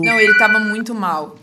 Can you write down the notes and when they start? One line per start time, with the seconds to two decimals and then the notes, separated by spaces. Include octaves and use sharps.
0.03 D7
0.11 B6
0.19 D7
0.27 F#6